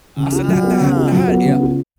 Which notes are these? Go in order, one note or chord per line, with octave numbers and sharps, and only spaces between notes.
C#3
F4
F#3
B3
C#3
F4
F#3
B3
C#3
F4